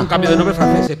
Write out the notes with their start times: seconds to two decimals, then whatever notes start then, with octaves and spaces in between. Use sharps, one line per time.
0.14 F#3
0.26 E4
0.37 E3
0.61 E3 B3
0.70 F#3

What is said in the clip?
un cambio de nombre francés.